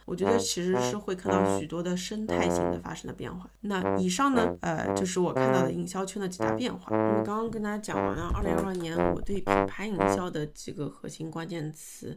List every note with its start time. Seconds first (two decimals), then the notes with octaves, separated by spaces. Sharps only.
0.22 G2
0.73 B2
1.25 G2
2.28 F2
3.82 G2
4.34 F2
4.84 G2
5.36 C3
6.39 A2
6.90 A2
7.93 G2
8.45 E2
8.96 F2
9.47 G2
9.98 G2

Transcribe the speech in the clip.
我觉得其实是会看到许多的生态型的发生的变化。那以上呢，呃，就是我看到的营销圈的几大变化。那么刚刚跟大家讲完了二零二二年我对品牌营销的几个核心关键词，